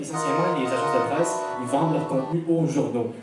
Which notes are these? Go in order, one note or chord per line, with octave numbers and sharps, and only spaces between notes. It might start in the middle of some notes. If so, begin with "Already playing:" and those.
F4 A#4 D#5 F#5
F4 A#4 D#5 F#5
D4 F#4 B4 E5
D4 F#4 B4 E5
D4 G4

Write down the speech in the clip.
Essentiellement, les agences de presse, ils vendent leur contenu aux journaux.